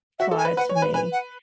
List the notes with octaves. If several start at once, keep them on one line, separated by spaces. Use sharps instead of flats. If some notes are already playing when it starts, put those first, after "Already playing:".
F#4 E5
A4
G#5
B4
B4 F#5
C#5
G#5
B4
B4 G#5
F#5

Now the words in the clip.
prior to me,